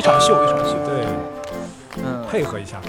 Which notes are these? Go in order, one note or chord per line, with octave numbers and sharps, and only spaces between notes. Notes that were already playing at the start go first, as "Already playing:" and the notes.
D3 D5 D6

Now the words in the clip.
场秀，一场秀。对，嗯，配合一下。